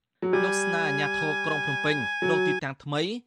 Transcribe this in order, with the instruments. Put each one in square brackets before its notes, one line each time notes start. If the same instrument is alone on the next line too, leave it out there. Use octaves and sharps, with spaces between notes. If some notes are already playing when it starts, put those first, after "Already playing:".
[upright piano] F#3
[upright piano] G3 [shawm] G#5
[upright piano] F#3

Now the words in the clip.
លោកស្នើអាជ្ញាធរក្រុងភ្នំពេញរកទីតាំងថ្មី